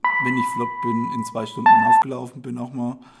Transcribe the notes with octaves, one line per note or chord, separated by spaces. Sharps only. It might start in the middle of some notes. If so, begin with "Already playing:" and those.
B5
A5